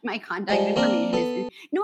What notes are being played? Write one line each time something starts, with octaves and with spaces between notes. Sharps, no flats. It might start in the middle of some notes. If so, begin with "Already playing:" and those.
F3 G3 G#3
A#3 C4 D4 A#4
B3 A4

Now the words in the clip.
My contact information is in, no.